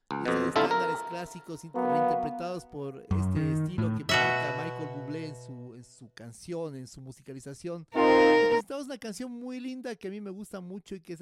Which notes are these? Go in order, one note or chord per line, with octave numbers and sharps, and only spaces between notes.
C#2
F2 B2
C2 D3 E4 F4 A4 E5
A#4
F#3 A#3 B3 F5
F#2
D#3
A2
B2 F#4 E5
C4 D#4 F4 A#4